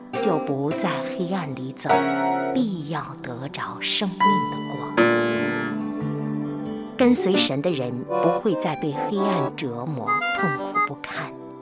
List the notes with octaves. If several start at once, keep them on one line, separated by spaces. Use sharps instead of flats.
A#3 C4 G4
C4 E4
C#3 F3 C#4 A#4 E5 F#5
B5
A#2
E2 A#4
F#4 G4
A#2 D4
F#3 F4 F#4 B4 D5
D#4 C5
D2 G5
D3 D#3 F3 B3 C4 D4
C#4 D#4 E4 F#4 G4 C#5
G#4
F5
G4
G3
G#4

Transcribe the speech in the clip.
就不在黑暗里走。”必要得着生命的光。跟随神的人不会再被黑暗折磨、痛苦不堪，